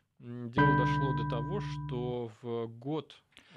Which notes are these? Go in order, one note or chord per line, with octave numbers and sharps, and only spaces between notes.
C2 D3 B5 G6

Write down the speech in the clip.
дело дошло до того, что в год